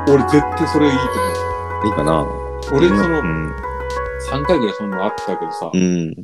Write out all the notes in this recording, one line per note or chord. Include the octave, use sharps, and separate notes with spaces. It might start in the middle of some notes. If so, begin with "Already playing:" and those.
Already playing: B3 C#4 D#4 G#4 B4
F4
F#4
G#4
B4
G#4
B4
B4
A#4
B4
C#5
B4
B4
B4
B4
B4
A#4
B4
A#4
C#5
A#4
B4
B4
C#5
C#5
B4
A#4
G#4